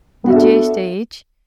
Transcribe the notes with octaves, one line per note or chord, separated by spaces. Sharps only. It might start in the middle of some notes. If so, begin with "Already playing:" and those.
B3 D4 F#4 A4 E5